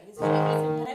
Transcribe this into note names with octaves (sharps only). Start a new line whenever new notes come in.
G#2 D#3